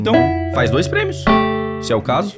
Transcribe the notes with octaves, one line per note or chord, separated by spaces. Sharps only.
F2 E4 F#5
C#3
A3 G4